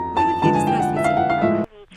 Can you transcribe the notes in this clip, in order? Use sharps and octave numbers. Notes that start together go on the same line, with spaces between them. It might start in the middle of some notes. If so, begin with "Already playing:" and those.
Already playing: F2 F#3 A#5
A5
G2 D3 F3 G#3 A5
G#5
G5
F#5
E5
F5
F#5
F5
A2 F3 G#3 E5